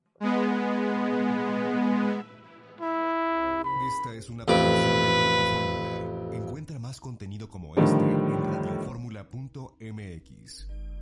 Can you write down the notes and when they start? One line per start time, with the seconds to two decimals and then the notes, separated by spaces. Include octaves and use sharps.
0.20 G#3 B3
2.81 E4
3.65 B5
4.48 A1 F2 B4 D6
7.77 A2 D3 D#3 F3 G3